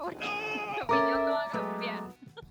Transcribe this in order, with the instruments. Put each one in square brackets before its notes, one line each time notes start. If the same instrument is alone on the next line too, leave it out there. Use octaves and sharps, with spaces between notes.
[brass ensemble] A#1 D#2
[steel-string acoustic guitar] C#4 A4 A#4 [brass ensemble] E5 [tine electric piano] A#5 D6 A6
[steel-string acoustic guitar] F#3 B3 [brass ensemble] G#3 A3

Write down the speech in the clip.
Porque mi opinión no va a cambiar.